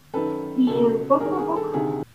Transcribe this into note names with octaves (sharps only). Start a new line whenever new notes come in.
F#2 D#3 A4 B4
C#2 B2 A4
G2 D#3 G#4 A#4
G#4
A4
D2 C3 D#3 G#4